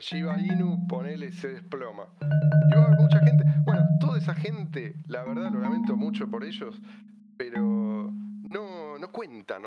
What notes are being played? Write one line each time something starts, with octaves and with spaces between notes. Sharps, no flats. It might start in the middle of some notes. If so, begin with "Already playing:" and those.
F3
G3
F3
D3
D#3
D3
D#3
D3
D#3
D3
D#3
D3
D#3
D3
F3
D#3
A#3
G#3
A#3
G#3
G#3